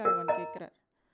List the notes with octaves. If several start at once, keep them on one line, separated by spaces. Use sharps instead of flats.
A#4
D#5 A#5